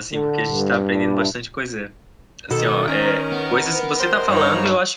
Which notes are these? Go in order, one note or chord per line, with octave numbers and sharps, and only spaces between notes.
D3
G2
D4 E4
B2 D#3 A4
C#4 A#4
B3
B3 G4 C5 C6
G2 D#4 C#5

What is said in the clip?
assim, porque a gente está aprendendo bastante coisa. Assim, ó, é, coisas que você está falando, eu acho